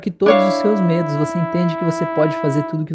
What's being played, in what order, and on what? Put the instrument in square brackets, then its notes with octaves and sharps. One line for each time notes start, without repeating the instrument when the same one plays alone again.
[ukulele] D4 C#5 F5 [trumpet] E4